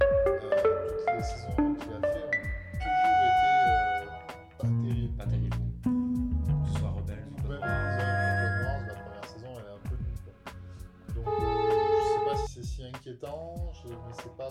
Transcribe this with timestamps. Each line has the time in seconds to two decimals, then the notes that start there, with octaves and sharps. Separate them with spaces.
0.01 C#5
0.26 G4
0.52 D5
0.65 A4
1.08 F5
1.58 D4
2.03 D5
2.33 B6
2.86 F#5
4.63 A#2
5.26 A#1
5.86 B3
6.31 D2
6.48 D3
6.67 F1
7.62 G2 F4 D#5 F5 G#6
11.27 G#4 A4